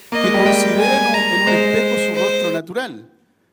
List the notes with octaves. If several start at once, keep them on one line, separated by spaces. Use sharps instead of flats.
A#3 D#5
G#3
G3
G#3 G5
G#5
A#5
G#3 C5
C5